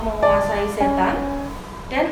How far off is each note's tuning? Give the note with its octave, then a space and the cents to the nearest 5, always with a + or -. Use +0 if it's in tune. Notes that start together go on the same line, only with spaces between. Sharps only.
D5 +0 A5 +0
C#4 +20 G#5 -5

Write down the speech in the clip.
menguasai setan dan